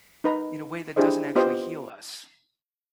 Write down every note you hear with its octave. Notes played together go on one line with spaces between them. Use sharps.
D#4 B4 A#5
D4 E4 G4 G#4 C5 D#5
B3 F4 G4 C5 D#5